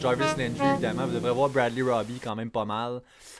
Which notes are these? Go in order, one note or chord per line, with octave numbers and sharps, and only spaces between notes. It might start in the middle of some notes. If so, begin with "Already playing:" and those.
Already playing: F2 D#3
D#4
G#1 G#2 F3 C#4